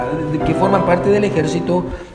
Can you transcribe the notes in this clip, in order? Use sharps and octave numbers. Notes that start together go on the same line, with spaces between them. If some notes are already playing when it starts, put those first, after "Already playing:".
Already playing: C2 B2 B3 B4
C2 C3 G3 B3 F5
E5
C5
B5
A5
B2 G3 C4